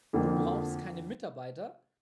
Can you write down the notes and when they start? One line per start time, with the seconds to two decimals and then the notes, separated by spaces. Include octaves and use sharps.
0.13 F2 D3 F3 A#3